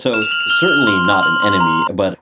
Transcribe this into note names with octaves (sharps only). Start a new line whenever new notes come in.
F6 E7
F7
F6 F#7
F7
F6 G7
F6
C6
F6
F6 F#7
C6
A#5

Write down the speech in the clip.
So certainly not an enemy, but